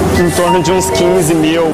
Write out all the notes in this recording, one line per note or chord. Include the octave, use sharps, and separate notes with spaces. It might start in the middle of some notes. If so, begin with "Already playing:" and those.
A6 B6
A#5
A#4 E5 C#7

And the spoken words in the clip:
Em torno de uns 15 mil.